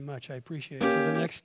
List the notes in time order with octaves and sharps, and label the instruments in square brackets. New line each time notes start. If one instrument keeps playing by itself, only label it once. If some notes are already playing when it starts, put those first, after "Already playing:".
[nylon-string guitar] A#3 C#4 [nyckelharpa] G4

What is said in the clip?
much. I appreciate it. So the next